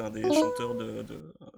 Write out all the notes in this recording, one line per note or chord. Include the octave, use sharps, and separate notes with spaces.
F#4
D4
D#4
B4